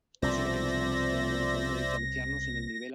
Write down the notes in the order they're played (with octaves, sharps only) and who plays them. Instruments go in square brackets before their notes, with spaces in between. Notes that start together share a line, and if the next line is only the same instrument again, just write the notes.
[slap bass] C2 B2 [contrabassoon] F2 [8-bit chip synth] C5 D5 E5 [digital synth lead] A#6